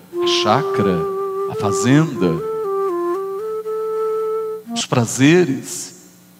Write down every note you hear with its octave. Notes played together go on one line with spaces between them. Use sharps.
F4
G4
A4
G4
F4
F4
A4
G4
F4
G4
A4
A4
A#3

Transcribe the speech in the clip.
a chácara, a fazenda, os prazeres.